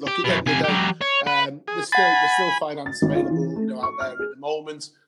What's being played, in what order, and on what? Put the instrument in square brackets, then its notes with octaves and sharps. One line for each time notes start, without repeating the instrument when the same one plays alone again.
[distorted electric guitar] G4
F#2 B2
C3 G#5
F#3 G4
C#5
B4
[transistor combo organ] G#4
[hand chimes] F#5 A6 [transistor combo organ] G#5 B5
[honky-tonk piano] A6
G#1
F4
E3
A3
C#6
F6
G#4